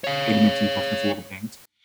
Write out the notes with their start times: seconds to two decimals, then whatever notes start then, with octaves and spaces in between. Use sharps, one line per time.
0.04 C#5 F5